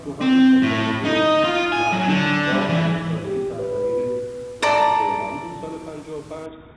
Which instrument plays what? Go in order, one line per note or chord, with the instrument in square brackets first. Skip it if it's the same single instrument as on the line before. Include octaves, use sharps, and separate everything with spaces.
[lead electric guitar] C4
A2
D#4
F4
G#5
F#3
D3
G3
E3
[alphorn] G4
B4
[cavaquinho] A4 D5 A5 A#5